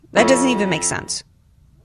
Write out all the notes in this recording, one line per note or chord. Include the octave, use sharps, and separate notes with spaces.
F2 E4 F4 A4 C#5 D#5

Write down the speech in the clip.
That doesn't even make sense.